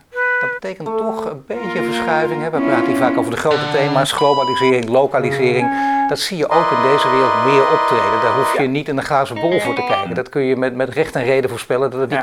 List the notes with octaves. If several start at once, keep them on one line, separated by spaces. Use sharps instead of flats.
B4
A3
A#3 F4 A#4
B3 C#4 D4 E4 F4
D3
B5
C#3
C#4 G#5
E4 A#4 B4 D5 D#5 C6
D#4
G#3
C#4
B3
G4
F2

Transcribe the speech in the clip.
Dat betekent toch een beetje verschuiving. Hè? We praten hier vaak over de grote thema's, globalisering, lokalisering. Dat zie je ook in deze wereld meer optreden. Daar hoef je Ja. niet in een glazen bol voor te kijken. Dat kun je met, met recht en reden voorspellen dat het die Ja.